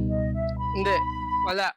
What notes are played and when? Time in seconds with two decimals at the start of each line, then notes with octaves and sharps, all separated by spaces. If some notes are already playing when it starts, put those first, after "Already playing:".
Already playing: C#2 B2 G3 B3 D#4
0.09 D#5
0.33 E5
0.58 B5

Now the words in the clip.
Hindi. Wala.